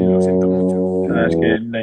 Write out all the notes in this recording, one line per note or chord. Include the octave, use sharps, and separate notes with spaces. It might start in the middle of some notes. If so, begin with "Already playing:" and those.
Already playing: F#2
E2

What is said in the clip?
y lo siento mucho. O sea, es que la